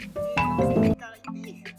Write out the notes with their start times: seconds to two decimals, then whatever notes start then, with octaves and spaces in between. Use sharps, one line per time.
0.16 D5
0.36 E1 G#5 B5 E7
0.58 E1 C2 A#2 C5 F5
0.75 F#2 A2 E3 A3 B3 E4